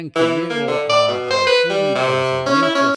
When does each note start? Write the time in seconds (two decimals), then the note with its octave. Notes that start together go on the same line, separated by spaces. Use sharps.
0.16 E3
0.50 A#3
0.68 D3
0.89 D5
1.08 B2
1.31 C5
1.47 B4
1.70 G3
1.95 C3
2.46 C#4
2.62 E4
2.75 C#4